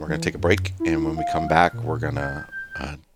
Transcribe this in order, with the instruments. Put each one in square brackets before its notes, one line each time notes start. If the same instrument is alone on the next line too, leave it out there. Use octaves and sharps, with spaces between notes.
[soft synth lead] E3
F#2
E4
F5
F6
A#2
G6
G6